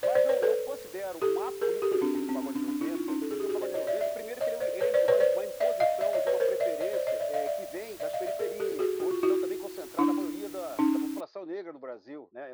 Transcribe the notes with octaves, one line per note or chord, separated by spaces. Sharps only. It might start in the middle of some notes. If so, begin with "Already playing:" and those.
C5 D5
C5 D5
B4 C#5
A4 B4
G4 A4
G#4 A#4
G4 A4
F#4 G#4
C4 D4
C#4
C4
C#4
C4 D4
C4 D4
D4 E4
D#4 F4
C#4 D#4
A4
G#4
G4
F#4 G#4
C5 D5
C#5 D#5
D5 E5
D5 E5
C#5 D#5
C5 D5
B4 C#5
C5 D5
B4 C#5
C5 D5
D5 E5
D#5 F5
D5 E5
C#5 D#5
B4 C#5
A#4 C5
D5 E5
C#5 D#5
C5 D5
C#5 D#5
D5 E5
D#5 F5
D5 E5
D5 E5
D#5 F5
D5 E5
G#4 A#4
G4 A4
F#4 G#4
F#4
F4
E4 F#4
D4 E4
C#4 D#4